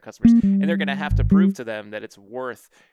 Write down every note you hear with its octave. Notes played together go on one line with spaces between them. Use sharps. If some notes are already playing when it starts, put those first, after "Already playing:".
A#3
G3
G#1
G3